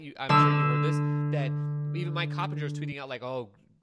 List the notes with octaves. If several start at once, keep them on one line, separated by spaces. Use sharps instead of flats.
D3 E6